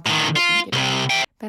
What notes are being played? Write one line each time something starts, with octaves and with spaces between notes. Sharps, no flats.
A2 D#3
F4
C2 C3
E5 G5